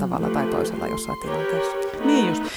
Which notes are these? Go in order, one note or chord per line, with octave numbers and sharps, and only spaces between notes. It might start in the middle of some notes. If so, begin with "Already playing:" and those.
F3 A3 G4 B4
C6
G4 A#4 B4 C#5
A3 B3 D#4 B4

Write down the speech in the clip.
tavalla tai toisella jossain tilanteessa. Niin just.